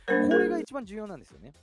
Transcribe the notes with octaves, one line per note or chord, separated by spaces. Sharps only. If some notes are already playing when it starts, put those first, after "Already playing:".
G3 A#3 D4 A#4 C5
G#4 A#4